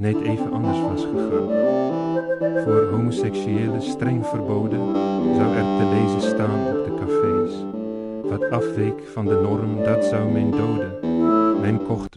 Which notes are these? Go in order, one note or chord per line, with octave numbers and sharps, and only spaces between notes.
D3 E4
D4
D3 C4
C4
E3 C4
D4
D3
E4
A2 G4
G2 A4
A2 D5
C3
E3
C5
C5
E3 D5
C5
D3 A4
E2
G2 G4
G4
E4
C3 D4
D3 C4
E3 C4
D4
D3
C3
A2
G2 E4
D4
E4
G2
E2 G4
G2
A2 C5
C3
C5
D3 A4
E3 G4
D3 A4
E2
G2
A2
D3 G4
C5
E3
A4
D3 G4
G2 A4
G2
G2
A2 D5
G2
E2
D3
C5
E2
E4
A2
G2
G2